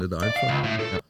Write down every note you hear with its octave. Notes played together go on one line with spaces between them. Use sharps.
D5
F5
C#2
A2
A4